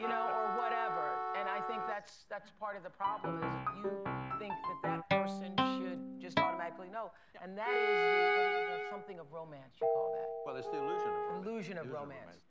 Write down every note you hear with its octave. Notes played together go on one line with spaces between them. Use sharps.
F#4 A4
B5
E3
C2
D#6
G3
C2
E6
A5
C6
E3
G3
C4
E4
G#4 F#5
A#4 E5 G5
G#4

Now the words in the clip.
You know, or whatever. And I think that's that's part of the problem is you think that that person should just automatically know. And that is the what do you the something of romance you call that. Well, it's the illusion of romance. Illusion of romance.